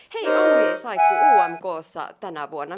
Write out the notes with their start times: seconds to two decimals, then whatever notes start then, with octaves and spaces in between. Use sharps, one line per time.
0.24 D#4 G4 A#4 C5 C#5 D#5
0.96 E5 F#5 G#5